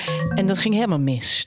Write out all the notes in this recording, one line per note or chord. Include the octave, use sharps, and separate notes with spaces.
D#3
E3
A#3